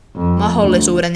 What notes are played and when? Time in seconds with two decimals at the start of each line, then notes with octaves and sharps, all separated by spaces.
0.16 F2
0.58 D2